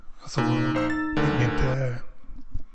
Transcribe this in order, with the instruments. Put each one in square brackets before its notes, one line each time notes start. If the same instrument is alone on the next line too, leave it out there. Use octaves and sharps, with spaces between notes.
[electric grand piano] A#2 [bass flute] D#4
[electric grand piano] A#1 C5 E6
A6
D2 D3 A#4